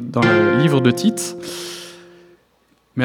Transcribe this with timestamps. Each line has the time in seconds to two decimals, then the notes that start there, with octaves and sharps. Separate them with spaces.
0.22 F3 F4 G5 C6